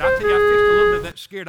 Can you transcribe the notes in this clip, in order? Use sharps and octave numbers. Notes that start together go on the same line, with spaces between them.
C5
G#4